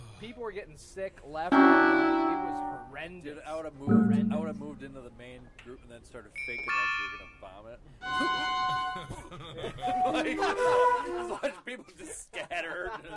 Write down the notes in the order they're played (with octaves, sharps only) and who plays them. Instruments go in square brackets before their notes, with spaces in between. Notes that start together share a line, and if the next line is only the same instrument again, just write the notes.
[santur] F#3 D4 G5 [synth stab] C#4 [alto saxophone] E4
[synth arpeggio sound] A2 G3 A3
[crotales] C#7 D7
C#6 D6 F6 A6 D#7 E7
[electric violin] F#5 C6
[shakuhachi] F#5
D#4
G4
B4
F4